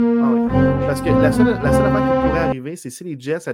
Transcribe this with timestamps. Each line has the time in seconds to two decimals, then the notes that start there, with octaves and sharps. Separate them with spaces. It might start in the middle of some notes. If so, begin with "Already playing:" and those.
Already playing: A#3
0.49 F#1 F#2 C#3 C4
0.77 C4
1.06 A#1 A2 C4
1.35 B3
1.63 D2 C#3 C4
2.21 C#2